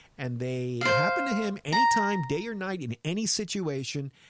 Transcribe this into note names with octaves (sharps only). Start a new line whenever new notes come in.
C5 F5
A#5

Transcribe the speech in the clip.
and they happen to him anytime, day or night, in any situation.